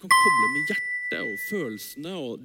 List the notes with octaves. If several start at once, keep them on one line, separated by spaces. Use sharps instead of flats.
C6 B6